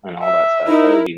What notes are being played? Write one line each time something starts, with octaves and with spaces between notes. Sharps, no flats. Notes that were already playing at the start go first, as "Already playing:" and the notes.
E5
D#4 E4 A#4